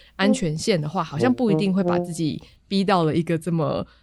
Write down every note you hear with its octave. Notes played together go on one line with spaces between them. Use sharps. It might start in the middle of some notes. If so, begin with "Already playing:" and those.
C4
A#2
D#3
F3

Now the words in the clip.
安全线的话，好像不一定会把自己逼到了一个这么